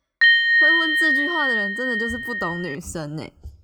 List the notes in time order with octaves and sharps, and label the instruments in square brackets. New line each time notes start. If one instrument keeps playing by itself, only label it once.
[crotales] A#6 G7